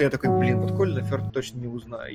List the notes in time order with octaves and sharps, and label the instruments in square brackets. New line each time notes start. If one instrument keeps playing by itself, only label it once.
[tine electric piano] G#2 D#3 G#3 [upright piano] F#3